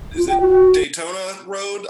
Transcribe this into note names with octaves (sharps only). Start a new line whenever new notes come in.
F4
G5
F#4